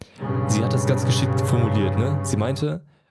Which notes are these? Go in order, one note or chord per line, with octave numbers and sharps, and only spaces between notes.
B1 G2 C#3